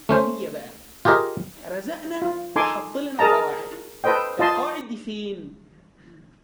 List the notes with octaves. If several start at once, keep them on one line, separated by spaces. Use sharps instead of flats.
A3 C#4 C5
F4 G4 G#4 A#4 D#5
F4
D#4 A4 G#5 C6 D6
G#4 A#4 D#5 A5 A#5
A4 B4 C5 D#5 G5
F4 D#5 A5 C6